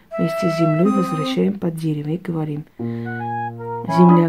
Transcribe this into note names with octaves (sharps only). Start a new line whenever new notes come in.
E5
C4 D#6
A#2
F#5
G#5
A#4
C#4 E4 G#5
D4 B5 D#6